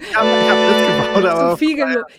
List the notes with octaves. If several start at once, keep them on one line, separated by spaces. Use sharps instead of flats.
A3 F#4 A4 B4 D5 A5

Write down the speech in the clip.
Ich habe hab Mist gebaut, aber. Zu viel gelobt.